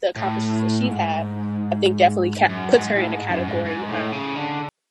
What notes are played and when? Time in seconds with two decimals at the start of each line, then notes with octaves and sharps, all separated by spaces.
0.16 A2
0.86 G#2
2.49 F#2
2.72 G#2
2.96 A2
3.13 G#2
3.30 F#2
3.48 G#2
3.65 G#2
3.88 A2
4.12 C#3
4.35 D3